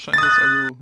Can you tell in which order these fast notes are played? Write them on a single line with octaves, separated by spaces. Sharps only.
A6 D#6 F#6